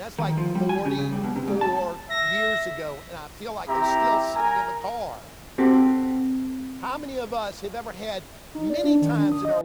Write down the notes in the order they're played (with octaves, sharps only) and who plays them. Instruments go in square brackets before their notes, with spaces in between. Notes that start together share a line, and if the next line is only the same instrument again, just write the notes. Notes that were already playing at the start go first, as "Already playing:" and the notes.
[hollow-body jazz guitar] D#3
F3
G3
G#5
C#3
C#3
G3
B2
C3
G#2
A5
[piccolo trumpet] E5 [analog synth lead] A#6
[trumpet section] C4 E4 G4 E5 A#5
A#4 G#5 A#5
[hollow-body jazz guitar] C4 F#4 G4 A4
[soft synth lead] D#4
D5
D4
D#3
D4
D#6
D#5